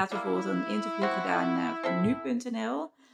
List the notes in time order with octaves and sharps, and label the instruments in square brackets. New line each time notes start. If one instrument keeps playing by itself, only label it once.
[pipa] G3 A#3 [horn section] E4
[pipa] C4 F#4
C4 A4 E5